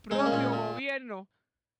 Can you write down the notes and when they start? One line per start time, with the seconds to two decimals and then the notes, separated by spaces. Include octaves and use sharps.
0.11 G#3 D#4
0.19 C#4
0.26 A#3
0.32 A#2 C#4
0.52 A#2